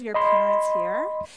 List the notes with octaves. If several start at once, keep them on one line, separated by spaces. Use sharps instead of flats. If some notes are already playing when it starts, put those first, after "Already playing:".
D#5 B5 C6